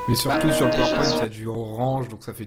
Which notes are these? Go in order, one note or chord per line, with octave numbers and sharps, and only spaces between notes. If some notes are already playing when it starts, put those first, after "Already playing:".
Already playing: B4
E2 D#3 A#3 D#4
D#4
D#4
D#4
E2 D#3 A#3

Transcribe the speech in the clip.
Mais surtout sur le déjà, PowerPoint, sur- il y a du orange, donc ça fait